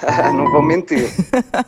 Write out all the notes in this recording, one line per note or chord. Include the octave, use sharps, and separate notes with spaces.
B2 A5
F3 A#5
D#2
B5
C#3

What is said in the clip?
Não vou mentir.